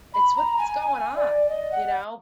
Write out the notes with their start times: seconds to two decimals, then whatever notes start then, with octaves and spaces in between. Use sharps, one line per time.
0.14 B5
0.36 A#5
0.59 G#5
0.81 G#5
1.16 D5
1.49 D#5
1.72 F#5